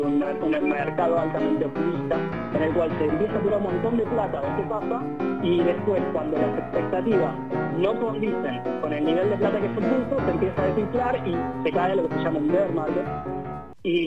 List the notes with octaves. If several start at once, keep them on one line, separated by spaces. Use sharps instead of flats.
D3
F#3 A3
D3
F#3 A3
D#3
G#3 C4 D#4
D#3
G#3 C4 D#4
C#3
E3 G3
C#3
E3 G3
A#1
G#2 F3
A#1
G#2 F3
A1
A2 E3 A3
A1
A2 E3 A3
G1
F#2 D#3
G1
F#2 D#3
D3
G3 C4 F4
D3
G3 C4 F4
G#2
F3 G#3 C#4 F#4
G#2
F3 G#3 C#4 F#4
B1
B2 G#3 B3 D#4
B1
B2 G#3 B3 D#4
C3
D#3 F#3 A#3 C#4
C3
D#3 F#3 A#3 C#4
C#3
F#3 A#3
C#3
F#3 A#3
B2
F#3 B3 E4
B2
F#3 B3 E4
A#2
F3 A#3 C#4 E4
A#2
F3 A#3 C#4 E4
E1
D#2 D3 F#3 A3
E1
D#2 D3 F#3 A3
F1
E2 C3
F1
E2 C3
C3
D#3 G3 C4
C3
D#3 G3 C4
C#3
F3 A3 D4 F4
C#3
F3 A3 D4 F4
D2
C#3 F#3
D2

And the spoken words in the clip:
un, un mercado altamente optimista, en el cual se empieza a tirar un montón de plata a ver qué pasa, y después cuando las expectativas no condicen con el nivel de plata que se puso, se empieza a desinflar y se cae lo que se llama un bear market. Y